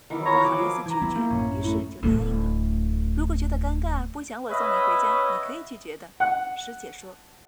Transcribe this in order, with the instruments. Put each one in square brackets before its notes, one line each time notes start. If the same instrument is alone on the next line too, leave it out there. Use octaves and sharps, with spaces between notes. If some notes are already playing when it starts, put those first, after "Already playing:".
[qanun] D#3 E3 [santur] B3 E4 D6
[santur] F4 G#4 [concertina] C#5 A#5
[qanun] F#3 [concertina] D6
[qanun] F3 [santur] A#4
[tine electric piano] E3 [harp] A#5 D6 G#6
[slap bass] E3 F3 G3 [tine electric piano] B3 [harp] E4
[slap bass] F3 [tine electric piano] A#3
[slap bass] A1 F#2 A2 [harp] C#4
[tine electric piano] A3 E4
[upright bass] D1 A3
[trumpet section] B3 C#4 B4 C#5 D#5 E5
[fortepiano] F#5